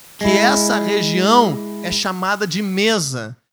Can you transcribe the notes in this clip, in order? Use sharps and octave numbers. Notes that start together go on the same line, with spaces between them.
G#3 E4